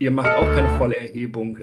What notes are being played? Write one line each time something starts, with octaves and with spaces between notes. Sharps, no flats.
A4 D#5 F6 C#7
D2